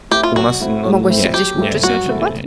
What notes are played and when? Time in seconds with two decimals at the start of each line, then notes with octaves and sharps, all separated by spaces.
0.11 A3 C4 E4 G4
0.23 F4
0.36 F#3 F#4
0.60 A3 C4 E4
0.85 F#3
1.10 A3 C4 E4
1.34 F#3 G4
1.58 A3 C4 E4 A4
1.83 F#3 F#4
2.08 A3 C4 E4 A4